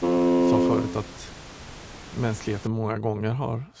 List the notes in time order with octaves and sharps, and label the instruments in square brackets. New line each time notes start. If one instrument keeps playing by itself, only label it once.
[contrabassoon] F2